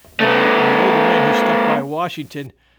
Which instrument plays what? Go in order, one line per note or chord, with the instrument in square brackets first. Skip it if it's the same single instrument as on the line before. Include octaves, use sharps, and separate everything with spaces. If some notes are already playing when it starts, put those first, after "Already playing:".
[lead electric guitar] A3 B3